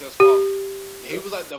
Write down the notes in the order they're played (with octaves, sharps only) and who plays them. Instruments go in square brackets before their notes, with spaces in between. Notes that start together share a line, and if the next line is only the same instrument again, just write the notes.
[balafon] G4